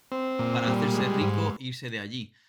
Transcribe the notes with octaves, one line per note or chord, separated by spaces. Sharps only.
C4
A#2
G3
G#3
G#2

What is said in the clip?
para hacerse rico e irse de allí.